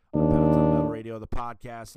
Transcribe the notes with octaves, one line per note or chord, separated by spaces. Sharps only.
D#2 D4